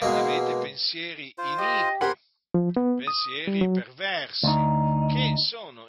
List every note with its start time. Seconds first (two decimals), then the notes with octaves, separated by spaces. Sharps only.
0.02 B2 G#3 A#3
1.38 F4 C5
1.58 G4 D#5
2.01 G4 A#4 C5 F#5 G#5 B5 C6
2.54 F3
2.77 B3
3.07 D#6
3.47 G3
3.61 F#3
4.43 D2 D#4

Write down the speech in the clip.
avete pensieri iniqui, pensieri perversi, che sono